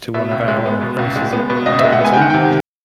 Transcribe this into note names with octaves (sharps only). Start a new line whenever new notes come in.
B2 E5
C#2
G#3
B3
B2
C#2
G#3
B3
B2
C#2 D#5
G#3 E5
F#5
B3 G#5
G5
D#3 F#5
C3 G5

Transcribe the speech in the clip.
to one of our races at Donington,